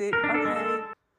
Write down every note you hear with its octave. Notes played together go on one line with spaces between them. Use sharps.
A#4
D4
A4
G#3
A4